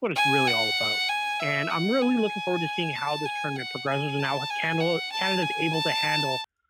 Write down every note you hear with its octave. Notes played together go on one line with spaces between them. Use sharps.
G#5
F#5
G#5
E5
F#5
G#5
A5
G#5
F#5
G#5
A5
G#5
F#5
A5
G#5
A5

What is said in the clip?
what it's really all about. And I'm really looking forward to seeing how this tournament progresses and how Canada is able to handle